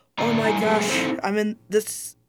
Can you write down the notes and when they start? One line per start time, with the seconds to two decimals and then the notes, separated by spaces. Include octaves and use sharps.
0.18 A2 D3 A3 D5 A#5
0.45 G3 A3 E4 G#5 A#5
0.61 F#3 G#3 A3 B3 G#4
0.90 C4 D#4 E4 A4 C5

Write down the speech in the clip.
oh my gosh, I'm in this.